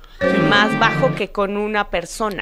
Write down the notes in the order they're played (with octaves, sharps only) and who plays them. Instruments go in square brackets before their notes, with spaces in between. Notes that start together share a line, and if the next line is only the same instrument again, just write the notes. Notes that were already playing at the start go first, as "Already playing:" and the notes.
[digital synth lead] F#2 [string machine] F#3 A3 C4 [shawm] G4 [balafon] C5 C#5
[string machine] D3 F3 [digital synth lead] D#3